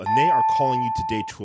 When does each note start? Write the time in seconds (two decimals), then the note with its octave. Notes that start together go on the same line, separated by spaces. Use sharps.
0.06 A5